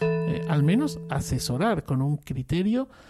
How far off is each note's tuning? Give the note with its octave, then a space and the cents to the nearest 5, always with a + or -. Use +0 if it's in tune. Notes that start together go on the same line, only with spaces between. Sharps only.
E3 +0 A4 +0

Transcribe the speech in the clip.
Eh, al menos asesorar con un criterio